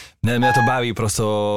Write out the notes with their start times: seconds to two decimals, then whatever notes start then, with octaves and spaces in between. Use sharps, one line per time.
0.43 G#5